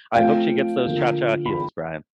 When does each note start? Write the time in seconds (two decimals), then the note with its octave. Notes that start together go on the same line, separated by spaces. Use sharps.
0.15 F3 A3 C4 F5 G5
0.85 D3 F3 A#3
1.46 B5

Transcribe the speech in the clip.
I hope she gets those cha cha heels, Brian.